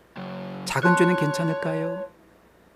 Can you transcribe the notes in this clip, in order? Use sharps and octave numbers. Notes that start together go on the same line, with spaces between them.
C#3 F#3
C#5 A5 C6 F#6